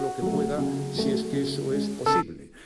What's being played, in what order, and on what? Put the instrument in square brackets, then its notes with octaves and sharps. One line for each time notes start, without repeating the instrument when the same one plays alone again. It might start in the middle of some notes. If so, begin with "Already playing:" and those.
Already playing: [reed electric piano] F#4
[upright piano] F#3 A3
C#3
F#3 A3
C#3
G#3 C#4
[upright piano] C#3 [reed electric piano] A4